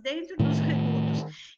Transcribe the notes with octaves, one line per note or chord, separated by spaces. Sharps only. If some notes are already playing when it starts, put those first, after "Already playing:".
A2 D#3 A3